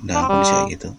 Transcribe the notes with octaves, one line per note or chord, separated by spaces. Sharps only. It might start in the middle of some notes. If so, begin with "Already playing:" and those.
D4
C4
G3